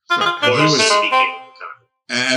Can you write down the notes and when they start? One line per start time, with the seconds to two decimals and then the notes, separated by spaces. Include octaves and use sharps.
0.10 F4
0.21 G#4
0.26 F4
0.42 D4
0.59 G#3
0.79 A3
0.90 G#3
1.12 C4